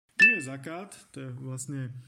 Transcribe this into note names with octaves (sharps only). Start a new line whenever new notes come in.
A6 E7